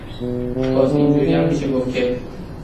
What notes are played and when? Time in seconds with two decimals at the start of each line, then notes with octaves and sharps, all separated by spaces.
0.20 B2
0.55 C3
0.90 D3
1.25 E3